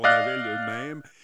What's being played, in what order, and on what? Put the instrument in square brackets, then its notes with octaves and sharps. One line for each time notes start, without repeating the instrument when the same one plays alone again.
[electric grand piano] D5 D#5 F5 F#6